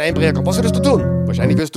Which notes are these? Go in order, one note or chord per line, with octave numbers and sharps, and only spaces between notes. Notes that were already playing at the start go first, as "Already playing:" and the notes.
Already playing: C#5
F2 C#3 F#3
F2 C#3 F#3 D#5
D#5
C#5
C#5
F2 C3 F3
A#2 F#3 C5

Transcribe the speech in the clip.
Einbrecher kommt. Was würdest du tun? Wahrscheinlich wirst